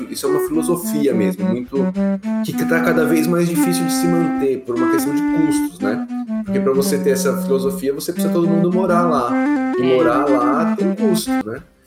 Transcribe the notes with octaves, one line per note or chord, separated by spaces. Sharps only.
F#4
B3
A3
F#3
F#3
F#3
G3
A3
B3
D4
C4
E4
C4
D4
C4
B3
B3
A3
G3
F#3
G3
F#3
G3
G3
A3
A3
B3
C4
D4
C4
F#4
G4
E4
D4
D4
D4
B3
A3
G3
A3
C4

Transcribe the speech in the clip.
Isso é uma filosofia mesmo, muito. que está cada vez mais difícil de se manter por uma questão de custos, né? Porque para você ter essa filosofia, você precisa todo mundo morar lá. E é. morar lá tem um custo, né?